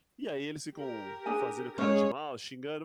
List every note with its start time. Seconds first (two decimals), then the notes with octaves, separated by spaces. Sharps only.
0.74 G4 A#4
1.26 D4 G#4 G#5
1.78 G#3 C#4 G#4 C#5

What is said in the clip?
E aí eles ficam fazendo cara de mal, xingando.